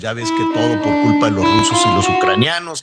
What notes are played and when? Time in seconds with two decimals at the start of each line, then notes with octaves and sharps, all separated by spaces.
0.22 E4
0.52 D#4
0.82 D4
1.42 E4
1.72 F4
2.02 F#4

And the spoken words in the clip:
ya ves que todo por culpa de los rusos y los ucranianos,